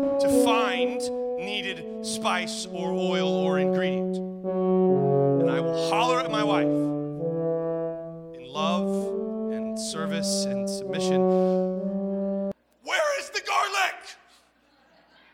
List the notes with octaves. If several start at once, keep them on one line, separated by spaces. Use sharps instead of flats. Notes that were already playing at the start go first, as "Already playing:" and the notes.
Already playing: C#4
B3
B3
A3
F#3
F#3
C#3
E3
D3
E3
G3
A3
G3
F#3
G3